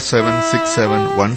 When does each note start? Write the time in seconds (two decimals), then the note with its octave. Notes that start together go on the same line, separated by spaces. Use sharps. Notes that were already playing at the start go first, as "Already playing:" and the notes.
0.19 E4
0.84 G4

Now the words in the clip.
seven six seven one